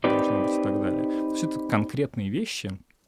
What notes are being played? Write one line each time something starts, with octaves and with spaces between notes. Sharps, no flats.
C4 D#4 G4 B4 D5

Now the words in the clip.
должно быть и так далее. То есть это конкретные вещи,